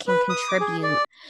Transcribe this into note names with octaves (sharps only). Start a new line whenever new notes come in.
B4
D#6
D6
G#4
D5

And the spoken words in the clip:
can contribute